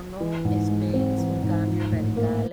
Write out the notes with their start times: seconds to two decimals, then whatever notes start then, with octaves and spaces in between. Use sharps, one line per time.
0.20 E3
0.45 G#2
0.69 G#3
0.93 C4
1.18 E3
1.43 G#2
1.67 F3
1.92 A2
2.17 A#3